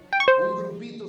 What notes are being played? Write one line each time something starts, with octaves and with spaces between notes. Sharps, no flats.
G5
C#6
C5